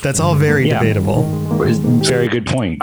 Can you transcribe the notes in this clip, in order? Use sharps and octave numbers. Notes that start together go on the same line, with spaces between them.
G2 D3
G#3
G#2 D#3 A#3
G#3
G#2 D#3 G3
G#3
G3
G2 D#3 G#3
G#3
G#3
G#2 D#3 A#3
G#3
G#2 D#3 A#3
G4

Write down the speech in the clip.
That's all very Yeah. debatable. Very good point.